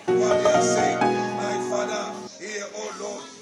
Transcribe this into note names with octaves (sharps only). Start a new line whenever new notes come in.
B2 F#3 A#3 F#4
D#5
D#5
B2 F#3 A#3 F5
F#5
B2 G#3 B3 G#5